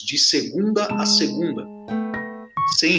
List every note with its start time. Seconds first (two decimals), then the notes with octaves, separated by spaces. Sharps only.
0.89 G#3 A5 E7
1.88 A3 B3 G5
2.14 A#6
2.57 C#6